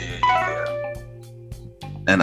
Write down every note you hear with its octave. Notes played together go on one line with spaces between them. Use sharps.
B5
F#5
E5
F#4
D5